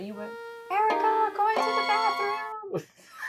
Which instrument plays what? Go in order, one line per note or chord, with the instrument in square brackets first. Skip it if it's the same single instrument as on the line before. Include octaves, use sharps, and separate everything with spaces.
[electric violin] A#4
[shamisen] D#4 F4 A#4 [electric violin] G4 G#4
[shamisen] C4 G5 A5 [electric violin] F5 B5 [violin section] C#6